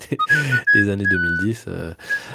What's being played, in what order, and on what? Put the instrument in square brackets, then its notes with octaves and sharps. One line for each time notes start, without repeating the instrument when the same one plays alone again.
[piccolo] D#6
G#6
F#6
F#6
G#6
G#6
F#6
G#6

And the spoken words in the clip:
des années 2010.